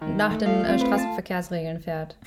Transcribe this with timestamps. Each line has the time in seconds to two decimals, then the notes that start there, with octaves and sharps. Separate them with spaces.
0.01 D#3
0.31 A3
0.46 F3 A4 F5
0.68 C4 F4
0.81 B3
0.98 A5